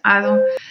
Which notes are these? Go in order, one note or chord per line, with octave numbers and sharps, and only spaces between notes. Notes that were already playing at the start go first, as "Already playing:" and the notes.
C5